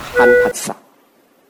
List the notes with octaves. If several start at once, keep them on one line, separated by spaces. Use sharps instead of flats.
B4